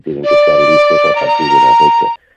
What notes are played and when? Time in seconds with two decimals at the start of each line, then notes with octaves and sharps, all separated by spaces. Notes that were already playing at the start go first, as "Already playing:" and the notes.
0.24 D5
1.15 A#5